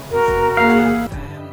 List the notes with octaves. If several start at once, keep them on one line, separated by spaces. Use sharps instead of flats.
F#4 A#4
A#3 G#4 F5 F#5